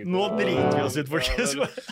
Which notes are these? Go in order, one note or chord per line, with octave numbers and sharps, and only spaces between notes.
D2 E5
A2 D3 F#3 F#5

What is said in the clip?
Nå driter vi oss ut, folkens.